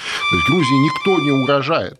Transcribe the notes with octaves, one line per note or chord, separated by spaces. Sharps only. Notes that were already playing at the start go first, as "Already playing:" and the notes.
D6
C6
D6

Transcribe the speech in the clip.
То есть Грузии никто не угрожает.